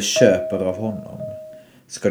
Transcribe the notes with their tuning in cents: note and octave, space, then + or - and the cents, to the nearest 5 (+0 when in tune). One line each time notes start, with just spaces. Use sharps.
D#5 +35
D#5 +10